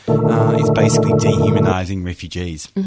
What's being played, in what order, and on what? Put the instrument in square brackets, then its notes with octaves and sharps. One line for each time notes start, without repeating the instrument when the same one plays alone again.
[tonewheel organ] A#2 D3 D#3 A3